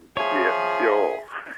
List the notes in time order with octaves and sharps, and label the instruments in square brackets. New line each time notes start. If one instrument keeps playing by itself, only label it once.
[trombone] F3 [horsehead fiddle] G#4 [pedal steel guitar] C#5 [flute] E5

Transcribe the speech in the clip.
ja, joo.